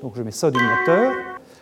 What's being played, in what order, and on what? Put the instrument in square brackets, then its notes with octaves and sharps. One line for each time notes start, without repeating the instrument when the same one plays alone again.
[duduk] F#4 [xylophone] C6 G6 B6